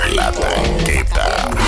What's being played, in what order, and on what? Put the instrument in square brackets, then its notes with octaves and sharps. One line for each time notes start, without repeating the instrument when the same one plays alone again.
[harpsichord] C#4 F4
G4
D#3 F3 F#3 G#3 D4 D#4
D2 E3 A4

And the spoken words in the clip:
la tanqueta.